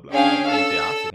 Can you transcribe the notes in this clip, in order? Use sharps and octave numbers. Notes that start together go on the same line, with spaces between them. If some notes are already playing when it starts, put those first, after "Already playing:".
C#4 D4 G#4 F5 G5
A4 E6